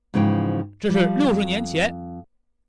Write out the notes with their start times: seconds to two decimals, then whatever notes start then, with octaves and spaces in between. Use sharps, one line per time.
0.14 G#2 C#3 E3 F3 G5
0.90 F3 G3
1.27 F2